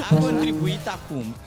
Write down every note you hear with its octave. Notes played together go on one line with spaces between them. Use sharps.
D#3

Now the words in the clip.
a contribuit acum,